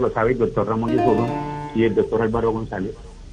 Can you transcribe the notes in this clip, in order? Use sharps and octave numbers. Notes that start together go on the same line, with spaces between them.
D#4
F4
D4
F#3
D3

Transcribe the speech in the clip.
lo sabe el doctor Ramón Yesurún y el doctor Álvaro González,